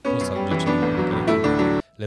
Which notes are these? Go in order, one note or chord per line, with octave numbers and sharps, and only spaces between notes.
B3 C#4
F#2
G3
E3
B3 D4
A1
F#3
A2
A3 E4
D2 D4
F#3 D4